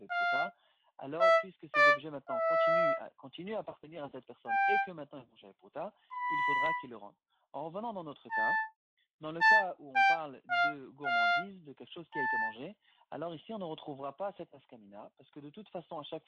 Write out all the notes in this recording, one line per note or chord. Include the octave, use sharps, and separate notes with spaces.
F5
E5
D5
E5
G5
B5
A5
A5
G5
F5
F5
A5